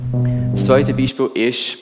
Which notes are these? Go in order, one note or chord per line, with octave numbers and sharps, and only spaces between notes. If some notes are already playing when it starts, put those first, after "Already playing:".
Already playing: B2
B2
G2
G2
A2